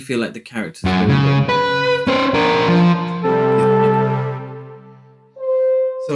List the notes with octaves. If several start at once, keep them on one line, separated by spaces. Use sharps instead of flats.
F#2 F#4
C#3
B4
C#4 C5
D4 A#4
F3
C3 G3 A4
C5